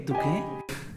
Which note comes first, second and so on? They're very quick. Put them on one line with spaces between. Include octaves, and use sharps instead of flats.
G4 G#5 D#5 B5